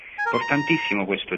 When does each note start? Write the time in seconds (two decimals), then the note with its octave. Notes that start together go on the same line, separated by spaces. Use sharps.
0.18 G#5
0.26 A#4
0.33 C6
0.41 A#5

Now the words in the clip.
Importantissimo questo